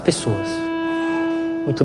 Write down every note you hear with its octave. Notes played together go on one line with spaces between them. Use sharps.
E4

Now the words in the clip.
pessoas, muito